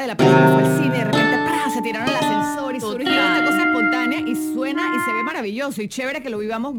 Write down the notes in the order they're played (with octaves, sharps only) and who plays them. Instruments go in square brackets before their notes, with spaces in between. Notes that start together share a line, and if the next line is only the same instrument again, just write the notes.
[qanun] C3 D#3 F#3
D4 A4 A5
D#5
D4
[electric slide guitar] D#4 F#4 [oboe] F5
[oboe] F4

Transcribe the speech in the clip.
de la pareja que fue al cine y de repente ¡pra! se tiraron al ascensor y Total. surgió esta cosa espontánea y suena y se ve maravilloso y chévere que lo vivamos